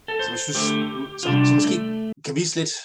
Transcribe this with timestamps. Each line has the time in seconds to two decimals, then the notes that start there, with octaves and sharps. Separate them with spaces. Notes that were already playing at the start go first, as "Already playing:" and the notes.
0.08 A4
0.19 C5
0.55 D3 A3 G4
1.23 F4
1.26 C3 G3 D4
1.62 A3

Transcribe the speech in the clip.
som jeg synes, som, som måske kan vise lidt.